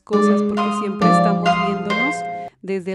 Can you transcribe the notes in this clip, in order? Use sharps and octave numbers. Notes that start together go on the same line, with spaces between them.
G#3 D5
F5 C6 D#6
F3 D5
F5 C6 D#6
C5